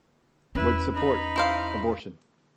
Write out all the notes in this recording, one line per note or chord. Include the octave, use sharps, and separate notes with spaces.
E2 C#4 E4 B4
D#4 B5
E4 C5 F5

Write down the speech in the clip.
would support abortion,